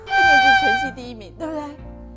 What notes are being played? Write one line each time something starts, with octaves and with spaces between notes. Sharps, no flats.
G5